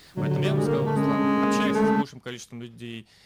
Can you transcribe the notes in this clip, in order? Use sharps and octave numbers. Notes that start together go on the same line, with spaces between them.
D3 F#3
F#3
D3
G3
D3 G#3
A#3
D3
A3
G#3 C#4
C#4
A#3
C#4
G#3 A3